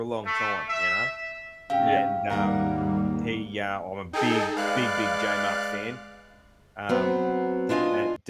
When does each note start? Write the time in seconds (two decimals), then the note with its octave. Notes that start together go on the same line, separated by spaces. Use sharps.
0.24 A3
0.69 E5
1.70 G#2 C#3 C4 F#4 G4 F5
2.30 D#2 G#2 G3 A#3 A#4 F#5 D6
4.13 D#4 G#4 A4 G5
4.56 G#3 B4 D5 F5 F#6
6.89 F#3 B3 C4
7.69 D4 E4 F4 D#5 G#5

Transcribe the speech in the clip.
a long time, you know. Yeah. And um he uh I'm a big, big, big J Mart fan. Um at,